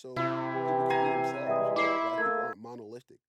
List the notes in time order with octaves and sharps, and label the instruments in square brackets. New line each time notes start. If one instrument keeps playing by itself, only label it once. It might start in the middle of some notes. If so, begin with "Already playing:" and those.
[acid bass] C3 [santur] E4
[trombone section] E3 G4
[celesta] F#5 [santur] G#5 A#5 C6
[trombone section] E3 G3 G#3 [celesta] E5 F#5 D#6
[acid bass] E4 [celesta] D6 C7
[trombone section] A3 A#3 [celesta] E6 G#6